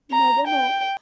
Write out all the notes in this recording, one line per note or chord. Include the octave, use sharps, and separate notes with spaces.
A#5
G5